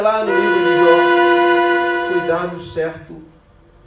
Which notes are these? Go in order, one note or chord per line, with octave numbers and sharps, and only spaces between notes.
F4 B4